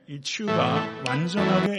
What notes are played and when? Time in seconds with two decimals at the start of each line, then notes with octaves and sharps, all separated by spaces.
0.47 A2 E3 A3
0.76 A3
1.07 B3
1.37 F#2 E3 A3
1.48 B3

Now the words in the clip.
이 치유가 완전하게